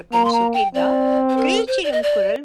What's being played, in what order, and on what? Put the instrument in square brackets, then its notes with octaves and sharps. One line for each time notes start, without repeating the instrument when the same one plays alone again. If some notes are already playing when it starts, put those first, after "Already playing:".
[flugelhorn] A#3 [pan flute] A#5
[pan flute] C6
A#5
G5
[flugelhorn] C4 [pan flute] D5
[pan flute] C5
A#4
A#4
C5
D5
D#5
D5